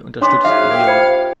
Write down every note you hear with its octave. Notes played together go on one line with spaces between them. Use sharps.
B3 D4 C#5 C6 D6
G#2 F#3 E5 F5
A#2 G4 A#4
C5 B5 G#6 C#7